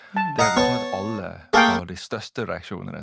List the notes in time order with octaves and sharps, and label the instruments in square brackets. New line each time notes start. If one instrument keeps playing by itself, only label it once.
[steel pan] A5
[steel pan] D#5 [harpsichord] F5 F#5 A#5
[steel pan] B3 [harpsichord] C#5 A5
[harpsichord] A3 A#3 A4 [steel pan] G#4 F5 G5